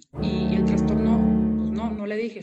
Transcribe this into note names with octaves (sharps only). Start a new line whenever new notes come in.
D2 D#3 F#3 A3